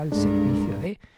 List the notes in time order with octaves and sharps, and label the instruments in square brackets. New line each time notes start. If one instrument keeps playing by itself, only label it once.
[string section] C2 G2 A#4 [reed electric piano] G#3 A3 D4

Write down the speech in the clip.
al servicio de...